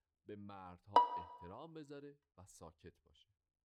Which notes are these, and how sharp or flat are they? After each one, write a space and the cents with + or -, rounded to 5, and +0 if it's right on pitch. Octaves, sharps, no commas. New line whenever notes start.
B5 -40